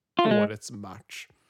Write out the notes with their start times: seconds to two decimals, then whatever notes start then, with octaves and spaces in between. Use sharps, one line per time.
0.19 F4
0.25 A3
0.31 G#3